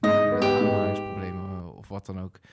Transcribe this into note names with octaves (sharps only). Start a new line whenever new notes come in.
G#2 D#5
B3
G4
G#2